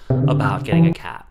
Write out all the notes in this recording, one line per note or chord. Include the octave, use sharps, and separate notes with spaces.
C3
D3
E3